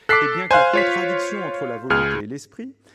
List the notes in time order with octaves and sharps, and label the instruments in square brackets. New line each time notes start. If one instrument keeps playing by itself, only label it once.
[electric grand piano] A4 D6 [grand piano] F#6 B6 C7
[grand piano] C5 F5 [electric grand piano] G#5 F#6
[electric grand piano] F4 C#5 B6
C#2 G#4 F6